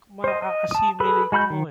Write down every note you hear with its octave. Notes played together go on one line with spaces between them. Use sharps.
C5 D#5
D#5
A5 D#6
G#4 A4 B4 B5
G#3 F#4 B5 F6 G6
D#3